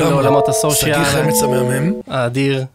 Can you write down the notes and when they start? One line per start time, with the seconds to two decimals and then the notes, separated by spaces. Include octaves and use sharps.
0.21 A4 A#4 E5 F5 A#5 D6
1.21 A3 B4 A5
1.45 F#4 D#5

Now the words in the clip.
לעולמות הסושיאל. שגיא חמץ המהמם. האדיר.